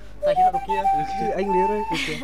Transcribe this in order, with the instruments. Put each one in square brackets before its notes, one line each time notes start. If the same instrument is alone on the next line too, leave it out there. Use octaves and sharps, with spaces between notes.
[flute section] D5
F#5
G5
A5
G5
G5
A5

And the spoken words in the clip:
terakhir rukiah aing rukiah